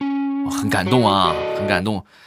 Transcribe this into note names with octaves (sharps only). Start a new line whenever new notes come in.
C#4
F#4 C#5
F#4 G4 A4 A#4 D5 D#5